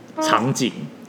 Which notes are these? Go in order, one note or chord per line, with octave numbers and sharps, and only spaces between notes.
D#4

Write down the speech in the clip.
场景，